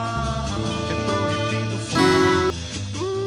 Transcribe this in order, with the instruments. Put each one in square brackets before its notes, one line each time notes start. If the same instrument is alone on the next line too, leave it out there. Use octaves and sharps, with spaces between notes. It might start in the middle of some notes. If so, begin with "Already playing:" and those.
[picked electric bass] C#2
[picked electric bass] A2 [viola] D4
[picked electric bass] A2
[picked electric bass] F#1 C4 C#4 [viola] F#3 B5 [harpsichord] E4 F#4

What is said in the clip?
Que é proibido fumar.